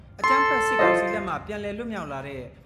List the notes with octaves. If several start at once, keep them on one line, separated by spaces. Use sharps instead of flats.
A4 C6
F4 C5 D#5